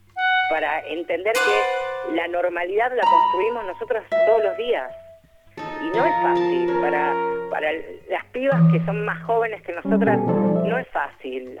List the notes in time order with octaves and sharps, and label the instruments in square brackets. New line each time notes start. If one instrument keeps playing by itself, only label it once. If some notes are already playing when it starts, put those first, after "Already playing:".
[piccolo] F#5
[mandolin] B4 C5 D5 F#5
[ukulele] A#5 B5
E5
[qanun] D#4 A4
[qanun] F3 F4 [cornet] A#5
[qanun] A#4 A5
[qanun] C#4 [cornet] A#4
[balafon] E3
[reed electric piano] G3 C#4
B2 G4 A4 G#5
F3 G3 D#4 A4 C5 D5
E5